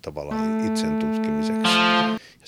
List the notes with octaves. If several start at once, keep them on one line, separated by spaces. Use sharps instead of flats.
A3
F3